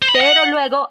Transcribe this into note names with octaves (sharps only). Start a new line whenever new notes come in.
C5
B5
D#5
F#5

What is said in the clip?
Pero luego